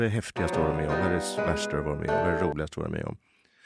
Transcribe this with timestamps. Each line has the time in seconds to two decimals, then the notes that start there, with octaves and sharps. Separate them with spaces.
0.36 F3 F#3 B3
0.52 C#3 G3 B3 B4
0.89 G3 B3 D#4 F4
1.37 G#3 B4
2.08 A3 D4 G4 A4